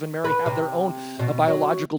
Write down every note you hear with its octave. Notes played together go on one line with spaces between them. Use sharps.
B4
C3
B2
F#3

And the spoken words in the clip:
and Mary have their own uh, biological